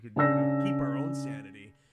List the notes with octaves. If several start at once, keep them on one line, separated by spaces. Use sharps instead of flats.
C#3 D4 D5 E6 A#6